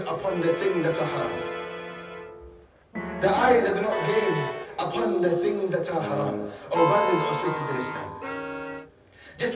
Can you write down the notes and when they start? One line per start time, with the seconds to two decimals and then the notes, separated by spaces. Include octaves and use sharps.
0.22 F3 F4 A4 B4 E5
2.95 D#2 F3 F#3 G#3 A3 B6
3.37 D4 D#5 E5
3.92 F#4 A4 E5 A5 B5
4.94 F4
6.00 G#2
6.75 A#3 A4 C5 A5 B5 C6
7.43 D#3
8.22 D#3 C#4 A#4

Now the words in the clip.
upon the things that are haram. The eyes that do not gaze upon the things that are haram. Or brothers or sisters in Islam. Just